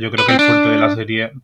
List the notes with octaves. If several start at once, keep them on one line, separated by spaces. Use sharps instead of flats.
B4
C4
D4